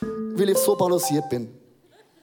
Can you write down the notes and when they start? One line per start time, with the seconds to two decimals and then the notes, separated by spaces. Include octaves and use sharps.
0.02 A3
0.55 C5
1.03 G5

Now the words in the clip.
weil ich so balanciert bin.